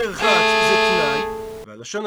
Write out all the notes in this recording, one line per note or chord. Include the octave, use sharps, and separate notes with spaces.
A3 G#4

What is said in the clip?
ארחץ זה תנאי, והלשון